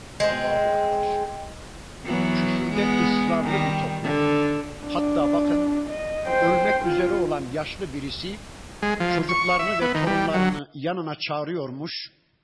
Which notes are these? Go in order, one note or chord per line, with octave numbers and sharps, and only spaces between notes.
G#3 C4
E3 F#3 B3
G#3 B3
D#3 G3
D3
D4
D#5
C5 G5
F4
G#3
F3
C#6
E5
B3
D#3
G3
F#3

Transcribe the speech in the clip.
Allahu Ekber. Küfürde ısrarlı bir toplum. Hatta bakın ölmek üzere olan yaşlı birisi çocuklarını ve torunlarını yanına çağırıyormuş